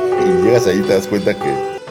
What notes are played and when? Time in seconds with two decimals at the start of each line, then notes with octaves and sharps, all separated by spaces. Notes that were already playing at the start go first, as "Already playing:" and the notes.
Already playing: F#4
0.12 G4
0.18 F#4
0.42 G4
1.41 G4